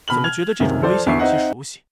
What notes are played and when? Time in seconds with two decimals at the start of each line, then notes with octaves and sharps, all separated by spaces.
0.08 B2 B5 F6 F#7
0.24 F6 G#6 F7
0.60 C#2 F#2 C3 D#3
0.82 F3 A4 C5 D5
1.06 E2 D3 E5 C#6 C7
1.19 C4 D#4 D#5 E5 F#5